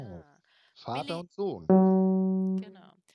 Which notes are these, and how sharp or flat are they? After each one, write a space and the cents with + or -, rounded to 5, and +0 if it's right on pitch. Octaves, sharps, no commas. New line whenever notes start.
F#3 +35